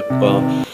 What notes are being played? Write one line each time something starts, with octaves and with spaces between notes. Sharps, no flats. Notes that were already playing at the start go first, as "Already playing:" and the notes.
Already playing: D5
C3
D#3
C3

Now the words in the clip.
a,